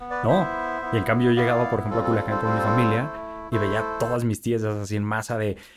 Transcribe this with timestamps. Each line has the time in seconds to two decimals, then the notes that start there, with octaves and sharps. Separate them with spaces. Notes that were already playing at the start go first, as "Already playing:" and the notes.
Already playing: B3
0.10 B4 D5
0.28 B3 E4 C5 E5
0.82 B3 E4
1.36 B3 E4 D5 F5
1.90 G3 C4 F4 A4
2.04 A4
2.12 B4
2.17 A4
2.30 A4 C5
2.44 G3 C4 F4
2.98 A3 E4
3.52 A3 E4 A4 C5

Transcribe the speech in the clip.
No. Y en cambio yo llegaba, por ejemplo, a Culiacán con mi familia y veía todas mis tías así en masa de,